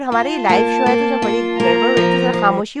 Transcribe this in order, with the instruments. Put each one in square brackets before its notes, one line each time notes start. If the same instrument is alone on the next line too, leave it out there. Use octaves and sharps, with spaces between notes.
[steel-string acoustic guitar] F4 [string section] A5
[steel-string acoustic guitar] A#3
A#3
F4
[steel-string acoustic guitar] A#3 [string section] A#5
[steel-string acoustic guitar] F3
F3